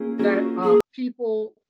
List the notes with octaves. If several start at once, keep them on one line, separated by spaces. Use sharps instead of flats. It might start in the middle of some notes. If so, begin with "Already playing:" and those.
Already playing: A#3 C#4 F4 G#4
A#3 C#4 F4 F#4 G#4
A#3 G#4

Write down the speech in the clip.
that uh, people